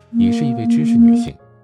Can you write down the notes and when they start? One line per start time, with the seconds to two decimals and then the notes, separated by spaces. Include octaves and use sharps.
0.13 A#3
0.96 A#3